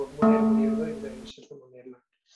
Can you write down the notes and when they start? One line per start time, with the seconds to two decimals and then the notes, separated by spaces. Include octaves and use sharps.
0.22 A3